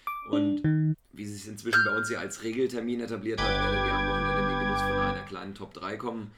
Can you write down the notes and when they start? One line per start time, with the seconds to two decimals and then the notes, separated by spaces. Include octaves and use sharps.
0.07 D6
0.33 D4
0.64 D#3
1.73 F6 G6
3.37 G1 B4 G5 D6 G#6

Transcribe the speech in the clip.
Und wie sich inzwischen bei uns hier als Regeltermin etabliert hat, werdet ihr am Wochenende in den Genuss von einer kleinen Top 3 kommen.